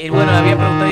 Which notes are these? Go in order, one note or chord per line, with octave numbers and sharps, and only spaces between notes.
C3 D#3
G#2
A#2
G#2 D#3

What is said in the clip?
eh, bueno, había preguntado a